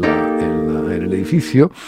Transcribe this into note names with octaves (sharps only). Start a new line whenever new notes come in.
A#3 D#4 G4 A4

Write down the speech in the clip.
la, en, el edificio